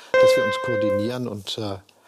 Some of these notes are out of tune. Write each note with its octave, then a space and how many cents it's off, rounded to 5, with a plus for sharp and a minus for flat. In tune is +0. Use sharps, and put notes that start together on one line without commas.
C5 -15